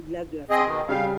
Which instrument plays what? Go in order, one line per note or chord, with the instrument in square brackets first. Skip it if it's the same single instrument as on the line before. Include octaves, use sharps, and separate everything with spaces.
[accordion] C4 G#4 D#5
B2 D#3
[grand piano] C#3 G3 [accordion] F5